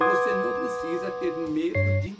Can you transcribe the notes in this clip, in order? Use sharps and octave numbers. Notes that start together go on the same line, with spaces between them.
B4 F#5 C6 D6 D#6 G#6
G2 C#5 C7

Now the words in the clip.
você não precisa ter medo de